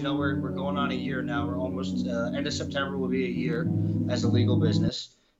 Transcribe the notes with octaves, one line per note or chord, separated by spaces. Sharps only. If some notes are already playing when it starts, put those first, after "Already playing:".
Already playing: D3
F#2
F#3
B3
D3
F#2
F#3
B3
D3
F#2
F#3
B3
E3
G#2
B3
G#2
E3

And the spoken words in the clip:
You know, we're we're going on a year now. We're almost uh, end of September will be a year as a legal business.